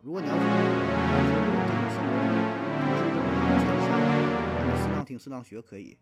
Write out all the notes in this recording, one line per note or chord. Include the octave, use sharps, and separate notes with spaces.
A#2 F3 G#3 C#4 F#4
E2 C#3 F#3 A3 C#4
A2 F#3 A#3
A2 F3 A3 C#4
D3 G3 C4 E4
E2 B2 F#3 A#3 C#4
D3 F#3 A#3 D4
E2 B2 G3